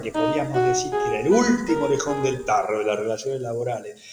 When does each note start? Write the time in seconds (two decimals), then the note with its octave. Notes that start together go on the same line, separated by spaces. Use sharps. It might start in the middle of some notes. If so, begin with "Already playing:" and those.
0.15 D#4
0.54 F#4
0.92 G#4
1.31 B4
1.69 A#4
2.08 G#4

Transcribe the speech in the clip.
que podíamos decir que era el último orejón del tarro de las relaciones laborales,